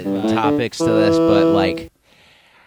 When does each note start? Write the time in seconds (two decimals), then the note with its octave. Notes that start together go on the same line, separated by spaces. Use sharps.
0.05 G2
0.23 A2
0.43 D3
0.80 E3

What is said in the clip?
You're fine. topics to this, but like